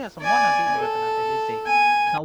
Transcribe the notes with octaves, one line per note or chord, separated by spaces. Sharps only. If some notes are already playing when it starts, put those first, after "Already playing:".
D5 G#5
A4
G#5